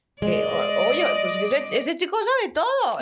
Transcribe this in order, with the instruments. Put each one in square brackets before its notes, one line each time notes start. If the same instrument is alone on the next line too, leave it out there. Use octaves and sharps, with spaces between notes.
[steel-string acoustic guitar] G#3 [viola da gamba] D5 D#5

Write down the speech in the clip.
que, o- oye, pues ese, ese chico sabe todo.